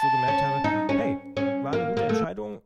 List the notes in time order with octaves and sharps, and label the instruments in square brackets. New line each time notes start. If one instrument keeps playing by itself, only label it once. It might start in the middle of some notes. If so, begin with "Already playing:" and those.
Already playing: [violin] A5
[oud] C#4
D#4
C#4
C#4
A#3
A#3
A3